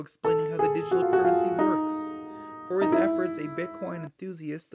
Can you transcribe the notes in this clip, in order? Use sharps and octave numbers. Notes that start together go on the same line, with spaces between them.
A4
G#4
F#4
F4
F#4
F4
D#4
D#4
E4